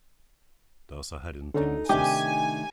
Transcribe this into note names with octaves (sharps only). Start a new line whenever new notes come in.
D3 C#4 D#4 A4 F#5
C3 D#3 A3 D4 D#4 G4 G#5